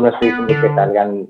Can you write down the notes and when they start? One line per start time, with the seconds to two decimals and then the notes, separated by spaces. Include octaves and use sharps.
0.22 B3
0.49 D3